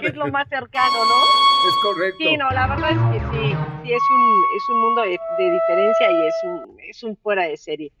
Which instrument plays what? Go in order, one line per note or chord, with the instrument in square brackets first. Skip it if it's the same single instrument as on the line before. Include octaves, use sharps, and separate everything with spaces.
[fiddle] C#6
[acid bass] G2
C#2
E4
A#2
C#2
C#3
D#3
[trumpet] C#6
C#6
E5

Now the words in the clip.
que es lo más cercano, ¿no? Es correcto. Sí, no, la verdad es que sí, sí es un es un mundo de, de diferencia y es un es un fuera de serie.